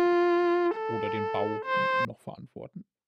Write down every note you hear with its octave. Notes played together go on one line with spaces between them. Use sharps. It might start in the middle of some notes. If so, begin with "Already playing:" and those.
Already playing: F4
A4
C5